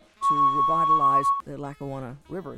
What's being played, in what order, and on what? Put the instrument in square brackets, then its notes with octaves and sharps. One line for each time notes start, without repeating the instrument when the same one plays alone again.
[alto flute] C#6